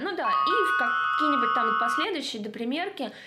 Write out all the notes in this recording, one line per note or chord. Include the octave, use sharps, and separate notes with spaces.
C#6
D#6
F#6
F#6
E6
D#6
E6
D#6
D#6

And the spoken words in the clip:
Ну да, и в какие-нибудь там последующие до примерки